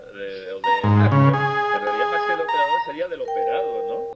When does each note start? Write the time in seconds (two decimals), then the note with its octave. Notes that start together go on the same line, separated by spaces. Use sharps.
0.64 A#5
0.84 G#2
1.12 C#3
1.34 G#4
1.87 G#4
2.49 A#5
3.25 A#4 G5